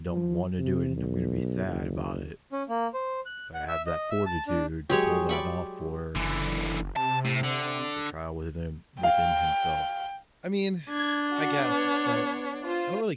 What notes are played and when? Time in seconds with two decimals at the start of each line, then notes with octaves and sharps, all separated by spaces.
0.11 F3
0.58 C3
0.96 B1
1.66 F#1
2.52 C#4
2.69 A#3
2.94 C5
3.26 F#6
3.54 F#5
3.68 E5
3.86 D#5
4.10 E5
4.26 A5
4.47 D4
4.90 F#3 G#3 G4 G#4 C#5
5.29 D5 B5 C#6
6.15 F#1 D3 E3
6.96 C3 A5
7.25 A2
7.44 D3
9.03 F5 G5
10.90 D4 G#6
11.29 F#4
11.61 B3 C#5
12.64 F4 C5